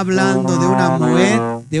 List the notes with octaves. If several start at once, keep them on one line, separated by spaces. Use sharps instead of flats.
C3
C3
B2
A#2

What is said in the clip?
hablando de una Moed, de